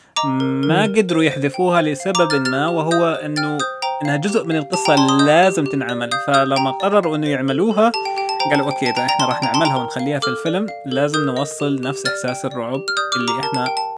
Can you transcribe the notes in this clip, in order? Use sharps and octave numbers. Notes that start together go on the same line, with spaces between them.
D#5 A#5 D6
A#4
A#4
A#4
C5
C5
G5
C5
F5
A#5 D6
C5
F6 A6
G4 F6 A6
G4
D#5 D#6 G6
C5
G5 F6 A6
C5 D#6 G6
C5 G5 A#5
F5
G4
F5
G4 A5
G5 A#5
D5 A5 C6
C6 D#6
D#5 D#6 G6
G4
G4
D5
F5 D#6 G6
G4 D#6 G6
G4 G5 A#5
D5
F5
C5
A4
A4
G4 A5
G5
G4 G5
A5
C5 G5 A#5
A5
C5
G5
G5 A5
G5 A#5
D5 G5 A#5
A5 C6
D5 A5
G5 A#5
G5 A5 C6
G5 A#5
A#4
F5
A4 D6 F6
D5
F5
A4
A#4 D#6 G6
D#5
G4
G4
D5 F6 A6
G5
D5
G4
F6
D5 D#6 G6
D6 F6
G4
A#5 D6
A#4 A5
A5
A#4 G5
A5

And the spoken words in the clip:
ما مم. قدروا يحذفوها لسبب ما وهو إنه إنها جزء من القصة لازم تنعمل. فلما قرروا إنه يعملوها قالوا أوكي ده إحنا راح نعملها ونخليها في الفيلم لازم نوصل نفس إحساس الرعب اللي إحنا